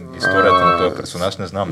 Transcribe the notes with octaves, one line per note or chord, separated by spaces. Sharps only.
G6
E6
C#6
E6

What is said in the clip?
историята на този персонаж, не знам.